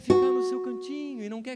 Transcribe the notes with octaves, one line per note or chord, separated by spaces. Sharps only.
F#4